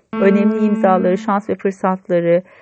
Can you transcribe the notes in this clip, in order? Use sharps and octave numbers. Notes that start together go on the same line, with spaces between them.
A3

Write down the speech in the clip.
önemli imzaları, şans ve fırsatları,